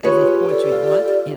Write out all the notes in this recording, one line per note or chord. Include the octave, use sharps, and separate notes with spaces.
F4 G4 G#4 B4 C#5
A4 D5
F4